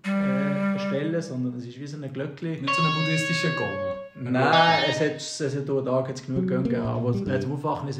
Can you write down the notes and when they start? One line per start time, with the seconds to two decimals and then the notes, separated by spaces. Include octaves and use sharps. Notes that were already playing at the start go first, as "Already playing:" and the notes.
0.05 G3
2.68 C#5
4.53 D#4
6.36 F#3
6.65 A#3
6.85 A#2
7.14 G3
7.27 G2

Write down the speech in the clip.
äh, stellen, sondern es ist wie so ein Glöckchen. Nicht so einen buddhistischen Gong. Nein, es hat, es hat durch den Tag jetzt genug gegeben, aber zum Aufwachen ist